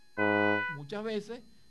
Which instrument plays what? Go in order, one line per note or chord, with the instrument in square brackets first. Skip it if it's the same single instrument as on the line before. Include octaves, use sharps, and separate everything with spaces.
[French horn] G#2 [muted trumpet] B4